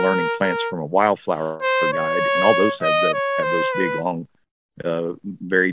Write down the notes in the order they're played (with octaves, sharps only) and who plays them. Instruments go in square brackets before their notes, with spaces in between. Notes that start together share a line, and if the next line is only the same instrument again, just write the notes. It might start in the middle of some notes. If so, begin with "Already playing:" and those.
Already playing: [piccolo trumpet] A#4
A#4
C5
C#5
D#5
C#5
C5
B4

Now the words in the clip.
learning plants from a wildflower guide, and all those have the have those big, long, uh, very